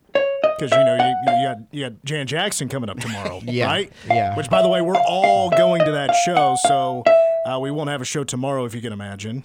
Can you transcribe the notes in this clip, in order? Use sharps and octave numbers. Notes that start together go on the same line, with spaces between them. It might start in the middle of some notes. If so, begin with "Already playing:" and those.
C#5
D#5
E5
F#5
F5
F5
E5
F5
F5
E5
D#5
F5
F#5
F5
E5